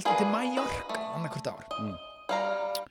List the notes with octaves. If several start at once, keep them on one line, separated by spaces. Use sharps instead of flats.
A#3 D4 G#4 B4
B4 D#5
A3
D#5
G3 F5 A#5